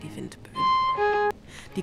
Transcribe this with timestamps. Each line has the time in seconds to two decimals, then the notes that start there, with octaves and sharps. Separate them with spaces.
0.57 C6
0.98 G#4